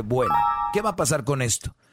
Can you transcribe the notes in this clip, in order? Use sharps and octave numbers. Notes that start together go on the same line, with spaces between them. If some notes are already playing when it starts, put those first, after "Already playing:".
G#5 A#5 D6 E6